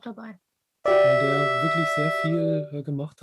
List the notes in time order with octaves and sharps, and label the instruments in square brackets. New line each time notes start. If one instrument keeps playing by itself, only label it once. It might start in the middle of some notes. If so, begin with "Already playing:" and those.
[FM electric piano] F#4 G4 D5 [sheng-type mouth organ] E5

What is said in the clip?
dabei. Weil der wirklich sehr viel äh, gemacht